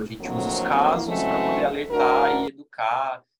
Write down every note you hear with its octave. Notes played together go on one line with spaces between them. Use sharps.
F2 A2 D3 F#3 A#3 C4
C#3 E3 F#3 G#3 A3 C4
D2 A2 D4 F#4 A#4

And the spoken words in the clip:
A gente usa os casos para poder alertar e educar